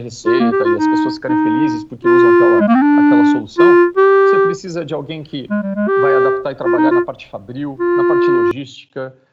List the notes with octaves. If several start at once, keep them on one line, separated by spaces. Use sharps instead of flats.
F4
A#3
G4
F4
D#4
D#4
F4
G#3
A#3
C4
D4
F4
G4
G#3
G3
G#3
G4
F4
D#4
F4
F4